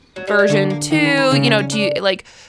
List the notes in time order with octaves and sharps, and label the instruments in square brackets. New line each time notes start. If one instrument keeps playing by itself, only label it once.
[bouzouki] F#3
G3
G#3
[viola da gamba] D3 [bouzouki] A3
[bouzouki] A#3
[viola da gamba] D#3 [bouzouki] A#3
[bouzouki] B3
B3
[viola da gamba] C#3 [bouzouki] A#3
[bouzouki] C4
C#4
D4